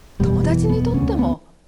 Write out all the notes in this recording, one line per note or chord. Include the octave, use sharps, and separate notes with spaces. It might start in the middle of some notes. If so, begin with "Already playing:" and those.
F#1 E2 B2 G3
E3
B3
D2 C#3 C#4
B3